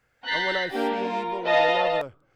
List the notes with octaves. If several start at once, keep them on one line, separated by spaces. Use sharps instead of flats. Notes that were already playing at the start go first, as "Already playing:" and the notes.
A#5 F#6 G6 A6 B6 C7
A#3 D4 G4
F4 A#4
B4 D#5 F5 A5